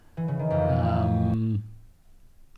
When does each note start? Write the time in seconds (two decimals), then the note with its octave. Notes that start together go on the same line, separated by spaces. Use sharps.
0.17 E3
0.28 C#3
0.39 D#3
0.50 F2